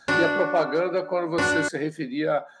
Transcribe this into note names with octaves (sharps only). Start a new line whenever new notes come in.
D4 F#4
D4 F#4